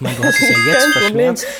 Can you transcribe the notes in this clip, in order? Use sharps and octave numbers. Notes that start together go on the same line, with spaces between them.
G#6
C7
D#6
G6
G7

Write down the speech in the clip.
meine, du hast es ja jetzt verschmerzt.